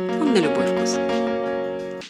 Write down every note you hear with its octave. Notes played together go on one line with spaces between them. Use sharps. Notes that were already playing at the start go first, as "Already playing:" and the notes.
Already playing: F#3
A#3
A#3
C#4
F#3
A#3
C#4
A#3
A#3
C#4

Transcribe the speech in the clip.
он на любой вкус.